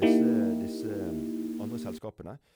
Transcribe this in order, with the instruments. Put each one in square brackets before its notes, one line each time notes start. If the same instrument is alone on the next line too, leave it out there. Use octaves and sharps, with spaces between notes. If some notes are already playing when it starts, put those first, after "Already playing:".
[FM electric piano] A#3 D#4 E4 G4